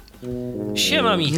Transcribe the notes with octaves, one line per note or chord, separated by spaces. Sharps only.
B2
G#2
F#2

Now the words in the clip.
Siema Michał.